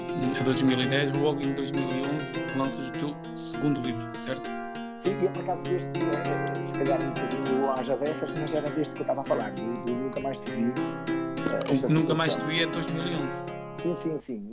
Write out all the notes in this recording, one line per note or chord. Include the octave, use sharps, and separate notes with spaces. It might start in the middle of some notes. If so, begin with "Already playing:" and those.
Already playing: C3 F3
F4
C#3 G4
G#4
E3
G4
C#3 G4
E3
C#3
F3 C#5
C5
C3 A#4
A#4
E3 C5
C#5
A#3 C5
E3
A#3
A#3 F4
A#3 E4
A#3
F4
A#3 G4
A#3
C#3 G#4
F3
C#3
F3
E4
F4
C#3 G4
F3
E4
E3 F4
E4
G3 C4
C#4
A#3 C4
A#3
C3 C#4
F4
F3 E4
C4
C3 C#4
G3
C3 C4
C#4
C4
F3
G#3
G#3
C3 C4
E3 C#4
C3 E4
E3 C#4
C#3
E3
G#3 C4
G#3 E4
C#4
C#3 C#4
C4
F3 C#4
G#3
G#3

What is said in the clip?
a 2010, logo em 2011 lanças o teu segundo livro, certo? Sim, e é por acaso deste, é, é, se calhar um bocadinho às avessas, mas era deste que eu estava a falar, do, do Nunca Mais Te Vi. Uh, Nunca Mais Te Vi é de 2011. Sim, sim, sim.